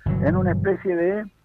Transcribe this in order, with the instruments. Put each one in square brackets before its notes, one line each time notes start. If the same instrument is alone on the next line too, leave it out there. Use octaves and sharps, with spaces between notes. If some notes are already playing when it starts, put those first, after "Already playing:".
[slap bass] G1 B2 E3 F#3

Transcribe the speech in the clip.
en una especie de,